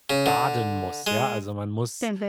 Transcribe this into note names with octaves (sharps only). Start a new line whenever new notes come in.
C#3
D3
G#3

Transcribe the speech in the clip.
baden muss, ja. Also man muss